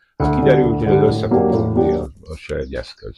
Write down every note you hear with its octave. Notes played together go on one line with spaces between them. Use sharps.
D2
D3 G3
D2
D3 G3
A2
F#3 A#3 D4 G4
A2
F#3 A#3 D4 G4